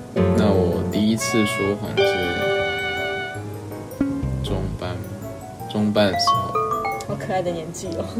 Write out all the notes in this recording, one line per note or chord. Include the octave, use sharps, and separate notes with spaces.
F#2 F3 A3 F4 G4 C#5
C#5
G4 D5 F#5
C#4
C2
G#1
F5
C#6
A4
D6
G5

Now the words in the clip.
那我第一次说谎是中班中班的时候，好可爱的年纪哦。